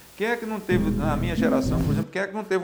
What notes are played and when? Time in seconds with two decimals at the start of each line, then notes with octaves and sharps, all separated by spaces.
0.71 D#1 B2 G3 G#3
1.38 A3 C4
1.64 E1 A1 C3 E3
1.84 A2 D3 G#3